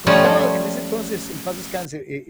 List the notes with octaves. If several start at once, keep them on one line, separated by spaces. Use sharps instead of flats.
F3 G3 A3 C#4